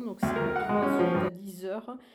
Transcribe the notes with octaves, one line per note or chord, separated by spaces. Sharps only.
D2
A#4
F#5
G#3
C#4
F3
G2